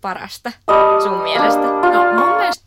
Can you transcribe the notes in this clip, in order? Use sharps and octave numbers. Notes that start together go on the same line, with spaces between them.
G3 D#5 A5
A#3 D4
F4
C#6